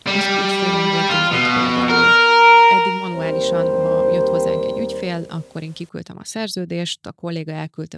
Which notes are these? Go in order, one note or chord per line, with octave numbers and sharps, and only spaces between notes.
G3
F4
B2
A#4
D#2 G3 C4 A#4 C5